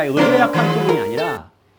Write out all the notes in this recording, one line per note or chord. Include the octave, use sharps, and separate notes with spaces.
B2 A3 C#4 D4 A#4 C5
D#3 F3 G#3
A#4
A4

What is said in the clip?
나의 의지가 약한 부분이 아니라